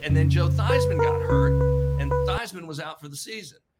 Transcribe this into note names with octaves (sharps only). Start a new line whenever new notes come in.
F2 C#3
B4
A#4
C#2 C#3 B4
B4
B4